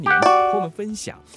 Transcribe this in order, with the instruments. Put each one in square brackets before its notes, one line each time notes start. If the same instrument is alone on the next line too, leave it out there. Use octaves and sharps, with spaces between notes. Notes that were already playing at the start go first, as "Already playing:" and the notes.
[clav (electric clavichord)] G4 F#5
[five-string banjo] F#4 D5